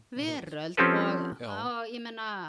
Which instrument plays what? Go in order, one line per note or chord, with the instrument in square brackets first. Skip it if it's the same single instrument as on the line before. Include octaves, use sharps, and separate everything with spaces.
[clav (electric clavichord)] F3 C4 C#4 G4 A4 B4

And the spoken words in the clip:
veröld og, og ég meina